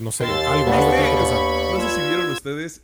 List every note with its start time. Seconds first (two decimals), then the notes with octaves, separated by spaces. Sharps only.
0.21 D#2 D#3 C6 E6 A6
0.66 B3 D4 B5 C#6
1.78 F4 E6 G#6